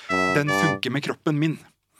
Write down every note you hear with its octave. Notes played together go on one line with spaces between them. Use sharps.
F#2 E5
G2 D5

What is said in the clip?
Den funker med kroppen min.